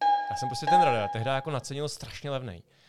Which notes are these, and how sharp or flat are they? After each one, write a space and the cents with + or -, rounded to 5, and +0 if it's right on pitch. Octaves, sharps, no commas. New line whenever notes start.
G#5 -35
G#5 -30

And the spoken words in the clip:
Já jsem prostě ten radar tehdy jako nacenil strašně levný.